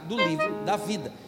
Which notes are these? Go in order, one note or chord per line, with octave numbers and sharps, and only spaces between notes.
D#4 C5
D#5
G#3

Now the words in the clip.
do livro da vida.